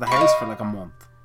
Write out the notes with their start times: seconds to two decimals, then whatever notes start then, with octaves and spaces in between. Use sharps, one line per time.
0.07 B5
0.11 C#6
0.16 F5
0.21 D#5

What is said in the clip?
the house for like a month.